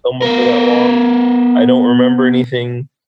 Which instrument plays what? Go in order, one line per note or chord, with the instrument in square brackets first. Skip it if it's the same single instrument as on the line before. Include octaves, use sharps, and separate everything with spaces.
[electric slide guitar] B3 A#4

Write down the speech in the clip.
coma for that long, I don't remember anything.